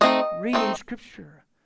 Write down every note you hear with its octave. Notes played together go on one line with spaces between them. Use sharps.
A3 C4 D#4 D#5
A3 C4 D#4